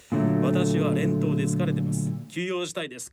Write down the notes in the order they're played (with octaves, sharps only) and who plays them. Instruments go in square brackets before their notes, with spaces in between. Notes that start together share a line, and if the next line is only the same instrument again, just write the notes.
[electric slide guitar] A#2 D3 F#3 A3